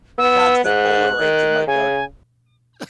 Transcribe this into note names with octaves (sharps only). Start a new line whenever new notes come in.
B3 E6
G#2 F#6
D#3
C#3 G#5